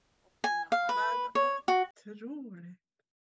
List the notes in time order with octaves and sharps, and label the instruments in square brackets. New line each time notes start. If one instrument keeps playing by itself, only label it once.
[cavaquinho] G#5
F5
B4
C#5
F#4